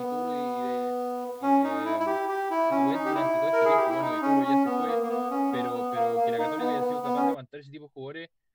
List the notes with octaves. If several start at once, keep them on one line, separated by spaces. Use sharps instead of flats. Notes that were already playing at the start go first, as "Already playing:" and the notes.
Already playing: B3
C#4
D#4
E4
E4
G4
G4
E4
C#4
D#4
G4
E4
A#4
G#4
G4
E4
D#4
C#4
C#4
B3
A#3
A#3
B3
C#4
B3
B3
A#3
A#3
D#4
B3
B3
B3
C#4